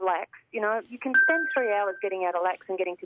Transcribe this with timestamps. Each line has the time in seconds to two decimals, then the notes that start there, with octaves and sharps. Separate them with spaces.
1.14 G6